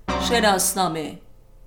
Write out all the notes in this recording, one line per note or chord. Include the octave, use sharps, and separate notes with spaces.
C2 F#3 C4 D5 A#5 D6